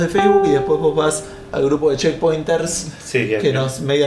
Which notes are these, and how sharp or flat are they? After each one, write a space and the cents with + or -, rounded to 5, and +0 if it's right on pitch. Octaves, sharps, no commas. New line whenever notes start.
G4 +5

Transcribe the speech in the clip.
de Facebook y después vos vas al grupo de checkpointers Sí, que, que nos medio